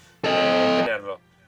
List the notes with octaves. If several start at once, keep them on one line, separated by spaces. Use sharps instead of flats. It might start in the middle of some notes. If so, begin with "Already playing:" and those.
A4 D#5